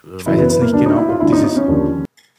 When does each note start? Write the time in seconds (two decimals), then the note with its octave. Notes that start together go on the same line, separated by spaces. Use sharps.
0.26 F#1 F#2 C#3 E3 E4
0.38 B3
0.50 B3
0.61 A#3
0.73 D2 D3 G3 D4
0.86 D#4
0.97 E4
1.09 F4
1.20 D2 D3 G3 E4
1.32 D#4
1.44 D#4
1.56 C#4
1.68 D#2 D3 F3